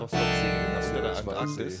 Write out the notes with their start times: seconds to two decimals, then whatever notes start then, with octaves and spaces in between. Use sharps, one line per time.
0.13 C2 D3 D#3 F3 A3
1.37 D3 C6 D#6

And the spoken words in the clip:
Vostok-See in der, unter der CO2 Antarktis.